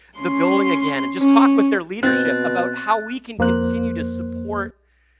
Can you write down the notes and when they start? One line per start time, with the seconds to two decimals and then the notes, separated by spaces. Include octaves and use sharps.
0.18 C#4 C6
1.18 C#4
2.03 B2 C4 F#6 A6
3.39 F2 A#3 C5 F#6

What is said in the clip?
the building again and just talk with their leadership about how we can continue to support